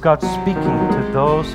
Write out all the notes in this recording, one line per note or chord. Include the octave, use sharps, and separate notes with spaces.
F#3
D#3
F#3
D#3
F#3
G#3